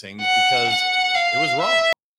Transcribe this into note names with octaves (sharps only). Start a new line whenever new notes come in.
F#5
F#5
F5
E5